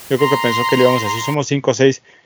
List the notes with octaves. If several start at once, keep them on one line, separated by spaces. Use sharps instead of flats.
A#5 C6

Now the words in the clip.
Yo creo que pensó que le íbamos así, somos cinco o seis.